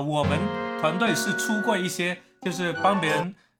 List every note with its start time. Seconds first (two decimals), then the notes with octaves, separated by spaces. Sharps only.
0.23 F#2 D#3 F#3 A#3 G#4 C5
1.07 A3 C#4 F#4 F#6
2.42 C4
2.75 G2 E3 G5 F#6
2.90 G#3 C#5 A5 C#6
3.07 D3 D#3 C5